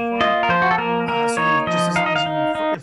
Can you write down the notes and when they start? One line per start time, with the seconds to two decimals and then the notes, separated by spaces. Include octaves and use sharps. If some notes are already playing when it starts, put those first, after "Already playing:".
Already playing: A#3
0.21 F4 D#5
0.43 A#4
0.49 F3 C5
0.62 F#4
0.71 A4
0.78 A#3 A#4
1.08 A#3 A#4
1.37 D#4 C#5
1.67 F3 D#5
1.96 D#4 F5
2.06 D#5
2.16 F5
2.26 D#4
2.55 D#4